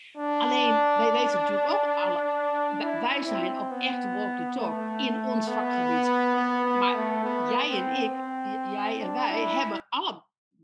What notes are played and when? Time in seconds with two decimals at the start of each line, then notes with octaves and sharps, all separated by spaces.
0.17 D4
2.82 E4
3.27 C4
3.71 B3
4.59 A3
5.47 B3
6.35 B3
6.64 B3
6.94 A3
7.23 B3
7.68 C4
8.12 C4
9.00 D4
9.29 E4